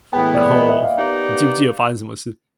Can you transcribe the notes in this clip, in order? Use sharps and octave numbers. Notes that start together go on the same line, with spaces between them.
A2 E3 G#3 B3 G5
D5
D#5
E5
F5
B3 D#4 G4 A#4 D5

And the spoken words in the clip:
然后你记不记得发生什么事？